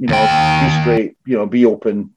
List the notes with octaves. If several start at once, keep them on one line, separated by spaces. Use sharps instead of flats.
D#2 G5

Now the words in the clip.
you know, be straight, you know, be open.